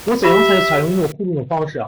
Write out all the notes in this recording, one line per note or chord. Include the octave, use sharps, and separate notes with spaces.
G4 E5 B5 A#6